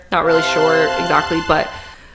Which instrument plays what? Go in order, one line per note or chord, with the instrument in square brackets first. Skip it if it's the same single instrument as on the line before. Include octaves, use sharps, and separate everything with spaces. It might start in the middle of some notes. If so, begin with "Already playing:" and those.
[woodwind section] C3 F5 [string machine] A5 C6 F#6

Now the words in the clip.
Not really sure exactly, but